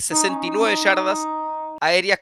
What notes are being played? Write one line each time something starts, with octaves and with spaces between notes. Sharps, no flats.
D#4
C#4
C#4
D#4
C#4
D#4